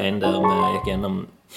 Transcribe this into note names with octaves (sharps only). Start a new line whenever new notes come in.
E4 C5 D5 G#5
G#4 A5 B5 C#6
F#5 C6
C2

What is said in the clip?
en der vi gikk gjennom